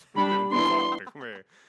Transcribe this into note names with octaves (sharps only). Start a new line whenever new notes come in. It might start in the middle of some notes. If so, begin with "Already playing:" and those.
G3 D4 B5
E3 B3 D4 C6